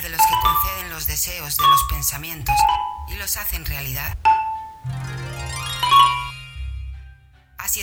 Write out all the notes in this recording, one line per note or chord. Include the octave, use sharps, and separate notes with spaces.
A5
B5
D6
D6
C#6
G#5
A5
B5
A5
B5
C#6
B5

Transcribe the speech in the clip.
de los que conceden los deseos de los pensamientos y los hacen realidad. Así